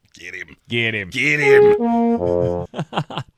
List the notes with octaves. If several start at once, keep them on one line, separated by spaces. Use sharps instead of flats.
G#4
A#3
F2